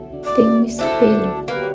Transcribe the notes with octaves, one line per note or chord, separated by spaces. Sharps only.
D5
D4 E4 A4 C5
A#3 B4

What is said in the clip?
que tem um espelho